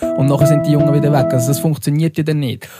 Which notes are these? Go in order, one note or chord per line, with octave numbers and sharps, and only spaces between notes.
B3 E4 E5
E3
E3 E4 E5
E3
E3 E4 E5
G#3
B3 E4 E5
B3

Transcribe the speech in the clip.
Und nachher sind die Jungen wieder weg. Also das funktioniert ja dann nicht.